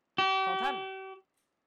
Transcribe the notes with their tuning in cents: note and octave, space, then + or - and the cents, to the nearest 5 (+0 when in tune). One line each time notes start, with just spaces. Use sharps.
G4 -40